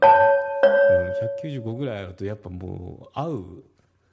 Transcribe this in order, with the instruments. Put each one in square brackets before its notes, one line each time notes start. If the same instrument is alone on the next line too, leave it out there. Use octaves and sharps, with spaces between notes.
[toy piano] C#5 A5
C#5